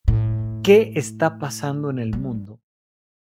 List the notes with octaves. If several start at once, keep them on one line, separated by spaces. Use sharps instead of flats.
A2
G3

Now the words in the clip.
¿Qué está pasando en el mundo?